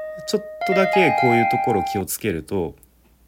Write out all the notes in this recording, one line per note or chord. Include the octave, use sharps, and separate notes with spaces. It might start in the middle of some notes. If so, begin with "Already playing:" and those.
Already playing: D#5
F5
D#5
F5
G#5
G5
F5
G5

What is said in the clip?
ちょっとだけこういうところ気をつけると